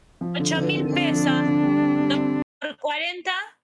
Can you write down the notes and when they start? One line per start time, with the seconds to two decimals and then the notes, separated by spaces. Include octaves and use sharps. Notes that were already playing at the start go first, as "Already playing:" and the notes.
0.21 F3
0.39 D3
0.57 D3
0.75 C4
0.92 C4 D4
1.11 F3
1.27 D3
1.46 D3
1.63 G3
1.81 C4
1.99 G3
2.17 C4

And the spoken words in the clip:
8 mil Eh, pesos por 40.